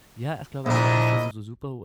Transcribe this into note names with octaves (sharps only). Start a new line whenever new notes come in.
A#1 D4 E4 A#4 D#5